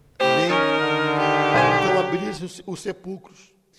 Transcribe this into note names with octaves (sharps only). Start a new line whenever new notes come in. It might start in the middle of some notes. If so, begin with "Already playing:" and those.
A2 G4 C5
D#3 C#4 A#4
D3
G4
B1 C5 G#5
F#3